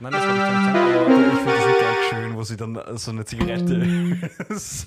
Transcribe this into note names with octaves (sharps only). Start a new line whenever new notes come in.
G3 G5 D6 E6 F6 B6
E4 F4 B4 D#5
C4 C#4 A#4 F6
G4 A#4 F#5 C#6 A6 D#7
F3